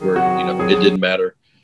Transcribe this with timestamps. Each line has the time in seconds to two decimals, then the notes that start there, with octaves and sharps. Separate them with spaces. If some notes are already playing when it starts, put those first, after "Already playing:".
Already playing: D#3 F#3 G#4
0.15 F#3 F#4
0.59 F#3 G#4